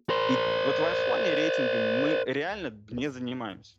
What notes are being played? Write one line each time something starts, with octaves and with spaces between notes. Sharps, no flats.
A#4 C5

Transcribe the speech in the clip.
И вот в айфоне рейтингами мы реально не занимаемся.